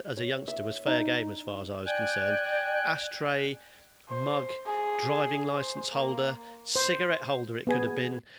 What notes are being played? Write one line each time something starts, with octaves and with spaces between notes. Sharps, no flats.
C#5
E5
D#4
D5 G5 G#5 F#6
C5
G#4
C5
A#3
C5
B3 G#4 G#5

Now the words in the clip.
as a youngster was fair game as far as I was concerned. Ashtray, mug, driving license holder, cigarette holder, it could have been,